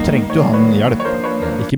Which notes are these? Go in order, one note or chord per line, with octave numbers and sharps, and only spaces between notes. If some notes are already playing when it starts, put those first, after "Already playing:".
Already playing: D#3 G3 A#3 D#4
D#3 F#3 A#3 C#5
D5
B4 C#5
C#5
F3 A#3 D4 A#4 C5
B4 C#5
A#4 C5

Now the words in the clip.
trengte jo han hjelp. Yeah. Ikke